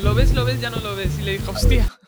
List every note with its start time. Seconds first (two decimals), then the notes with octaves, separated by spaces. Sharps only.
0.03 E2 A#2
0.18 F1 E4
0.37 A#2
1.04 D#2 D3
1.39 G#1 G#3
1.62 E1 E2